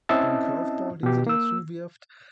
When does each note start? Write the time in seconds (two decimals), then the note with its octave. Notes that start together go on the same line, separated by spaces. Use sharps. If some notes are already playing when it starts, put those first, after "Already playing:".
0.09 C4 C#4 E4 D#5 E5 A5
1.03 B2 G4
1.27 A#3 E6